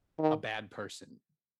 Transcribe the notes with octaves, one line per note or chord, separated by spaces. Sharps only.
D#3